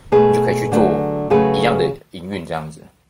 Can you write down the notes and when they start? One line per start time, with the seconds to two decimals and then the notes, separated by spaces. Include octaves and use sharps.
0.12 B2 A3 G#4 B4
0.72 D3 F#3 A3
1.30 C#3 F#3 A3 G#4 B4